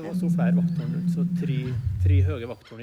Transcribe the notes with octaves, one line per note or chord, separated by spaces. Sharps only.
F#3
F3
E3
F3
F3
E3
D#3
E3
F3
F3
F3
E3
D3
B2
A2
F2
F#2